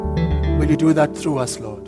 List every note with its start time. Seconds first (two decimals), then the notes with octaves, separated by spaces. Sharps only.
0.04 D2
0.17 E3
0.30 D2 D3
0.43 D3
0.56 C#3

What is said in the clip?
Will you do that through us, Lord?